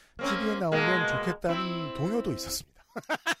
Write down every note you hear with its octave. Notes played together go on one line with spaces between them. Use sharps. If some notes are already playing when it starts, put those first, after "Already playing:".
A#3 C4 C#4
B2 G#3 A#3
C4 E4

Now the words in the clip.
TV에 나오면 좋겠다는 동요도 있었습니다.